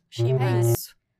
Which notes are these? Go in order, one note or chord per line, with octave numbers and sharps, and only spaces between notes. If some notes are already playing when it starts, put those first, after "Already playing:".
A#2
C3
B2
A#2